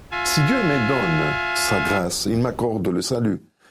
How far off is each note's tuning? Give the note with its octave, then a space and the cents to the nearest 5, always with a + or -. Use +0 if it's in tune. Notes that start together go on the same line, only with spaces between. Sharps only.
F4 +20 E5 +30 G#5 +30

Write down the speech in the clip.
Si Dieu me donne sa grâce, il m'accorde le salut,